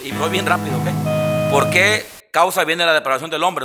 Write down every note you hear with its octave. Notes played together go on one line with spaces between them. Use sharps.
G#2 E3
B2 D#3 F#5
D#5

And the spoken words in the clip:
Y voy bien rápido, ¿ok? ¿Por qué causa viene la depravación del hombre?